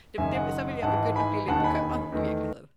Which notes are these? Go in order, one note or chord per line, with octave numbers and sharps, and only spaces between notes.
F#1 F#2 D#3 E5 G#5
D#5 F#5
G#1 G#2 E3 F#5 A5
G#5 B5
E1 D#2 D#3 F#5 A5
G#5 B5
E2 D#3 A3